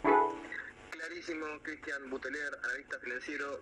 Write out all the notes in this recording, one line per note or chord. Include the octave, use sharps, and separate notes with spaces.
D4 E4 F#4 G#4 A4 B4